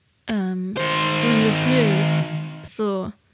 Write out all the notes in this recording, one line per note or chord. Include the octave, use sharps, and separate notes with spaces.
D#3 C5